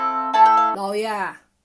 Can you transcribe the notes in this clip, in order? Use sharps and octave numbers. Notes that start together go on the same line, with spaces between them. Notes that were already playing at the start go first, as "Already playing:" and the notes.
Already playing: C4 E4 A4 F5
A3 E4 A4 A5
G5
F5